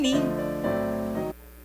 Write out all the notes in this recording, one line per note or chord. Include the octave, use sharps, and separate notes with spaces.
D5
D3 F3 A3 D#5
D5
A2 F#3 A3 C4 D5
D#3 F#3 D#5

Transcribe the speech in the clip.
mim.